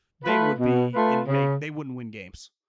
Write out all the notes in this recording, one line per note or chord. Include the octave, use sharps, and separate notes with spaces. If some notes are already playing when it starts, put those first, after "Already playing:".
A3 F4 B4
B2
A3 F4 B4
C#3